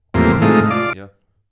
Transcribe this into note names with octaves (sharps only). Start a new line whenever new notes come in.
E2 A2 F3 G3 A#3 C4
A2 C3 G#3 A3 D#4 F4
F4 D5 D6